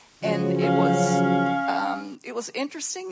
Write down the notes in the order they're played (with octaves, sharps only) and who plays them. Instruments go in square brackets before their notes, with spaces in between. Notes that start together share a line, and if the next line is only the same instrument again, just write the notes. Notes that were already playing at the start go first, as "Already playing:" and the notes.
[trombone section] C#3 F3 F#3 [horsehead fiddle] F#4
[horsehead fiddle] C#4 F5